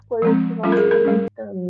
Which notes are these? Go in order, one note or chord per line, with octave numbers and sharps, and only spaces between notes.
F3 G#3 C4
G3 C#4 F4
A#4
G#4
A#4
G3 C#4